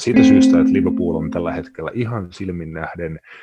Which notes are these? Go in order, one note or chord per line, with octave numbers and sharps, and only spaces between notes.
A3 C4